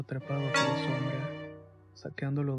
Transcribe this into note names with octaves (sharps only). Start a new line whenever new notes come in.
D#3 D5
C#4 A5 A#5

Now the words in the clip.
atrapado por la sombra, sacándolo